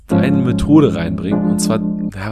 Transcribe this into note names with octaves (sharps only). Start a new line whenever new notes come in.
G#2 F3 G#3 C#4
F3 G#3 D4